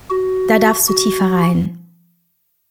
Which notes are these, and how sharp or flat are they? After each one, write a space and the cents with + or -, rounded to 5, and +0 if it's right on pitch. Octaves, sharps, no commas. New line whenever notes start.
F#4 +15
F#4 +25